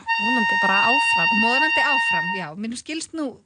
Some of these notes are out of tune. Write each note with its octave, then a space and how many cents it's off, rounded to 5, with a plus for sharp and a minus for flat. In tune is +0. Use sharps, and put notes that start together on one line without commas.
A#5 -15